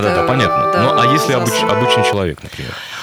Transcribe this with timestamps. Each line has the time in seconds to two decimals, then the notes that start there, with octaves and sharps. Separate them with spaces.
0.05 G4 F#5
0.17 F#5
0.28 G4 E5
0.38 D5
0.49 G4
0.72 G4
0.94 A3
1.17 A3
1.39 A3 C5
1.50 B4
1.61 A3 A4
1.72 B4
1.84 F#4